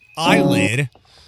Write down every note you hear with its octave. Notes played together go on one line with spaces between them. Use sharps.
D3 F#3 C#4 F4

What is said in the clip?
eyelid